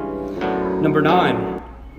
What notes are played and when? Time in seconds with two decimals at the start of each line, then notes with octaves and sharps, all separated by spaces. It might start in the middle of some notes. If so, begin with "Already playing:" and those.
Already playing: G2 C#3 E3 G#3 C#4 F4
0.36 F2
0.41 F#2 A2 F#3 B3 D4
1.09 A2 F#3 B3 D4